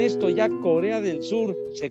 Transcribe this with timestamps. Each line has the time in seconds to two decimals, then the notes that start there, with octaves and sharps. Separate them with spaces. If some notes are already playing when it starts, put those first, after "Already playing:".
Already playing: B2 G#4
0.21 F4
0.51 C4
0.81 E4
1.12 B4
1.41 G#4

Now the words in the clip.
esto ya Corea del Sur se